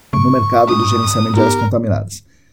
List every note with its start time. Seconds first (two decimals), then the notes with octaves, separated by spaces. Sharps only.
0.13 C#3 A3 C#6 D7
0.69 G#3 D4 D#6
1.37 B3 D#4 G4 A#4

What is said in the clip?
no mercado do gerenciamento de áreas contaminadas.